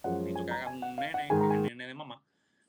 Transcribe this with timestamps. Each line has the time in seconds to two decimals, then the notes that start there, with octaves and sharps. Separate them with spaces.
0.04 F#2 F3 G#3 F#5
0.35 G#5
0.51 A#5
0.67 G#5
0.82 F#5
0.98 F5
1.14 F#5
1.30 G#2 D#3 G#3 G#5
1.41 A#5
1.50 G#5